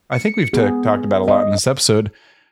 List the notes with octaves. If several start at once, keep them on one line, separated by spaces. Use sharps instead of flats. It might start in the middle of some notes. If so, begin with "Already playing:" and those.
C#7
B3 G#4
D#5